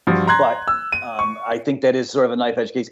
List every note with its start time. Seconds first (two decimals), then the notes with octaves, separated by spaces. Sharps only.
0.07 G2 F3 F#4
0.27 A#5 C6 F#6 G#6
0.68 E6
0.92 D#7
1.19 C#6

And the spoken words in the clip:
but um, I think that is sort of a knife edge case.